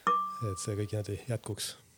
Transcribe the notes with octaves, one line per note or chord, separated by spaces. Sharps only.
D6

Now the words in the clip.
et see kõik niimoodi jätkuks